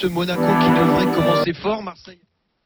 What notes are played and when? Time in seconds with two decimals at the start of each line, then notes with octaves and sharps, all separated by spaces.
0.33 E3 G3 B3 D4
1.13 D#3 D5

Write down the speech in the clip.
Monaco qui devrait commencer fort, Marseille.